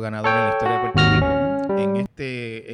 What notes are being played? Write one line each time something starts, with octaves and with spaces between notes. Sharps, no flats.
A4 C#5 G5
F#4
G#1 D#2 F#4 F6 A#6
C#4
G3